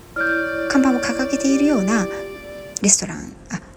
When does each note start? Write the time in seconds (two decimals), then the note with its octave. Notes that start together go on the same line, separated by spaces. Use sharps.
0.16 E4 C#5 D5 F6 G6
1.47 G4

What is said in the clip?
看板を掲げているようなレストランあ